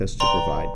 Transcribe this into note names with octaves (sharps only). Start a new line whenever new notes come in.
B4 D5 G5 A#5 C6